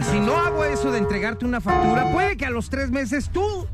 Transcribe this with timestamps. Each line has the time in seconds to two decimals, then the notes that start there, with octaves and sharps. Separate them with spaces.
0.01 C#3 A#3 G5
1.68 A2 D3 D#3 F4 G#4 F#5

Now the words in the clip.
no si hago eso de entregarte una factura, puede que a los tres meses tú,